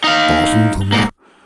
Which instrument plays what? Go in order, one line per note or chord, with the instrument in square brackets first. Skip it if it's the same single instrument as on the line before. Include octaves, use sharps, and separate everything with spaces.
[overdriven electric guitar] D#4 F5
G#2 A#3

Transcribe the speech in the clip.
доолн төмөр